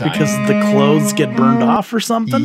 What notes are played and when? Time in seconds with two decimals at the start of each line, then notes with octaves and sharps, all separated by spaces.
0.15 G#3
1.32 A#3